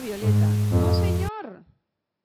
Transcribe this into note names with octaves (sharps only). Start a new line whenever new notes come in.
G#2
F2